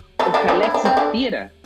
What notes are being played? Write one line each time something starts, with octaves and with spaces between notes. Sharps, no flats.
A3 A4
D3 D4
D3 D4
E4
D4
C4
D3 D4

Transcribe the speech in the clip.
Ojalá existiera.